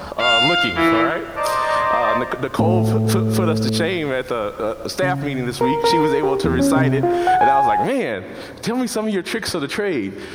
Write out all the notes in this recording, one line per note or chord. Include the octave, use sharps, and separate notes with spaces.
F5
E3
C5 D5 D#5 A5 A#5 D6
A2
C#3
A#4
A#4
G4
E2
C#4
C3
F4
F#5
G#5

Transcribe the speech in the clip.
uh, looking, all right? Uh, Nicole put, put, us to shame at the uh, staff meeting this week. She was able to recite it, and I was like, man, tell me some of your tricks of the trade.